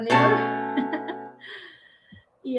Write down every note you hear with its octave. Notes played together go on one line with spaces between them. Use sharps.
B2 A3 C#4 A5